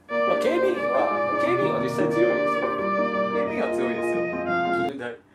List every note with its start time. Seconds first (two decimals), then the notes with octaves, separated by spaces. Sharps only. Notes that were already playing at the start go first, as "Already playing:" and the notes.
0.10 A#3 D5
0.27 D4 G4
0.44 A#3 C5
0.61 D4 G4
0.77 G#3 D5
0.94 D#4 G#4 C5
1.11 G#3
1.29 D#4 G#4 C5
1.45 C3
1.61 D#3 A#3
1.79 C3
1.95 D#3 A#3
2.12 A#3 D5
2.30 D4 G4 C5
2.47 A#3
2.62 D4 G4 C5
2.79 G3 D5
2.97 A#3 D#4
3.13 G3
3.30 A#3 D#4
3.47 A#3 D#5
3.65 F4 G#4
3.81 A#3 D#5
3.98 F4 G#4
4.14 F3
4.32 G#3 C4 F4
4.48 F3 F5
4.65 G#3 C4 F4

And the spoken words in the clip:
まあ、警備員は警備員は実際強いですよ。警備員は強いですよ。近代。